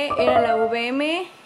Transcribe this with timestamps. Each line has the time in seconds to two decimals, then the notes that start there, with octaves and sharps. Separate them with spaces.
0.10 D6
0.19 E5
0.27 D#5
0.36 F5